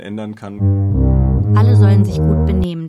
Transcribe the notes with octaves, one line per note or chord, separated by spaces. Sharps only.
G2
C2
G#2
D#2